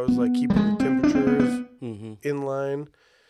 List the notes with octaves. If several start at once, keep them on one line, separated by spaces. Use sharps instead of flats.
B3
G3
G#3
C4
D4
C4
B3
B3